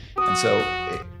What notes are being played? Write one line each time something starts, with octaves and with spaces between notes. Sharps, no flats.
F#4 D#6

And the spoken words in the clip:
And so, it,